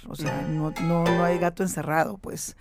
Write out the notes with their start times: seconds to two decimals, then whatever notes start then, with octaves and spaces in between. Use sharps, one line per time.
0.26 C5 G#5 A5 D#6
0.76 G#4 E5 G#5 C7 C#7
1.06 A#2 F4 G4 C#5 G5 A5 B5